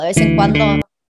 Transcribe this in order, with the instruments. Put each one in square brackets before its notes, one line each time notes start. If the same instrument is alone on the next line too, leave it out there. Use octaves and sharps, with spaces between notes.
[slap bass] D2 E3
D3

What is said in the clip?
De vez en cuando